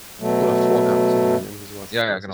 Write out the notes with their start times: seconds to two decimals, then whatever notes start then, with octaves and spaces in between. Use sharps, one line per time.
0.19 B2 F#3 A3